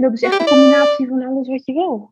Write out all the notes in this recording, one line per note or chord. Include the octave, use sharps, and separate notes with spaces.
F#4
G4
E4
D5